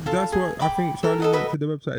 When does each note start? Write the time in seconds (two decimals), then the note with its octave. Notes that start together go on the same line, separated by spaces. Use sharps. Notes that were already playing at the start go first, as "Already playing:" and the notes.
0.06 F4 A4 A5
0.32 G#4
0.60 G5 B5 D6
1.03 A4 A#4
1.20 A4 D#5 F#5
1.33 F#4 B4 D#5 E5